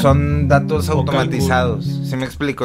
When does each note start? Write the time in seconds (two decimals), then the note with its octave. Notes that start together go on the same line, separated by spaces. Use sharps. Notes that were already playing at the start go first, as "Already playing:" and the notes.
Already playing: A#3
0.09 E2
0.31 E2
0.41 F3
0.52 C#3 G3
0.75 F2
0.83 F3
0.97 C#3
1.12 E3
1.19 C#3
1.40 F2 F3
1.63 C#3
1.85 C#3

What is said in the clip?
Son datos automatizados. ¿Sí me explico?